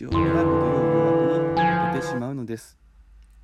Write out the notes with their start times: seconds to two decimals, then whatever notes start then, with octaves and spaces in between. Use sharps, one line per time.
0.11 F2 D3 E3 E4 C6
1.57 F3 G#5 G#6